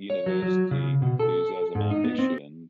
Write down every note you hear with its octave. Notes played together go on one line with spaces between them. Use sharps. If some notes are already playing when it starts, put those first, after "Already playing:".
C#5
F#3
F#3
C#3
B2
A4
G#2
D#4
B3
C4